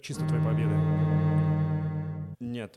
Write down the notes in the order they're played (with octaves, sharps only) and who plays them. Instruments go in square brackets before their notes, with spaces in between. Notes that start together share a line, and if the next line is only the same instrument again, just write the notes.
[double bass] G1 D#3